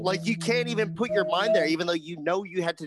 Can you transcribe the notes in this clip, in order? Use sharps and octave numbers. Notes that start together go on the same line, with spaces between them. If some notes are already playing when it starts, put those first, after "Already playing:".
Already playing: E3
F3 D#5
E5